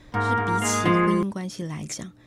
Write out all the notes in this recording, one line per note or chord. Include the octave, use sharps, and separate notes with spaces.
G#2 A#3 A#4
G#2
G#3 A#3 G#4
F3